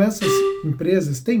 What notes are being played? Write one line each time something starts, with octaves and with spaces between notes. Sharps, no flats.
G4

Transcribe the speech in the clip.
essas empresas têm